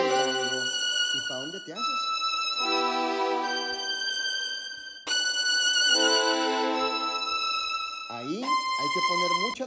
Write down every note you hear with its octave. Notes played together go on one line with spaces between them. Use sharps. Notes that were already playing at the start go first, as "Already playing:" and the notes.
Already playing: C4 G4
F#6
E6
B3 E4 G4
G6
F#6
C4 E4 A4
E6
C6